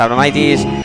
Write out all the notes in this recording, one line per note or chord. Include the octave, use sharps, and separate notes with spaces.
G2
E3 G3
C#2